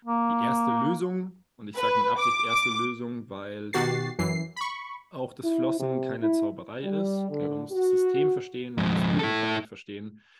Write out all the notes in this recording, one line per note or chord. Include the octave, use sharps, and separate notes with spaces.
A#3
B4
D6
D6
B2 D#3 F#4 G4 A6 C7
F#2 E3 C7
B5 C#6
E4
C3
E4
G3
D3
F#4
F2 G#2
E4 A4